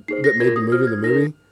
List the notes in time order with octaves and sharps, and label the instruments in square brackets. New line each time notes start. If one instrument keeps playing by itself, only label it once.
[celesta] D#4 G#4 C5 C7
A#6
F4 A#4 G#6
D#6
F4 C5 F6
G#6
D#4 A#4 A#6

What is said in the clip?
that made the movie the movie,